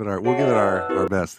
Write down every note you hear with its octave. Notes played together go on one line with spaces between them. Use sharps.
F#4 G#4 C#5 F#5 A5 C7
D#4 C#5 D#5 E5
B4 D5 F#5 A5 F#6
E6
C4 E4 G4 A#4 B4